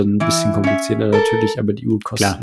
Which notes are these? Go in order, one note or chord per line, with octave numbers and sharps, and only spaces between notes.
E3 E4
C#4 E5
A4 A#4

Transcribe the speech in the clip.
Dann ein bisschen komplizierter natürlich, aber die Uhr kostet Klar.